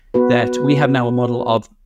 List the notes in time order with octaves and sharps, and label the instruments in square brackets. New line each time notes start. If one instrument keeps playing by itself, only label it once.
[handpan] B3 F#4 B4